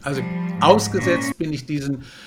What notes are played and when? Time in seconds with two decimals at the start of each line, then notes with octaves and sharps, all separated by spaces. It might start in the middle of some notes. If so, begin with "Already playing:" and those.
0.11 F3 G3
0.56 G#2
0.97 A#2 C#4